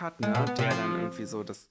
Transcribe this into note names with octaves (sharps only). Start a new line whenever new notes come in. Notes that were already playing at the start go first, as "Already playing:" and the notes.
G#3
B2
B3
C3
F3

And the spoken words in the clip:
hat, ne, der dann irgendwie so das